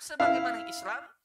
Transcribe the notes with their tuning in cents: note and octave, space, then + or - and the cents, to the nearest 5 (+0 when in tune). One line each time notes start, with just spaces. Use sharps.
E4 +0 F5 +0